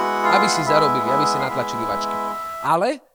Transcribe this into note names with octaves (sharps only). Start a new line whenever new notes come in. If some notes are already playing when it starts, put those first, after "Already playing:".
Already playing: G#3 B3 E4 F#4 F#5
F4 F5
F#5
F5
G#3 B3 E4 E5
E4 E5
F5
G#3 B3 E4 E5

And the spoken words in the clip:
Aby si zarobili, aby si natlačili vačky. Ale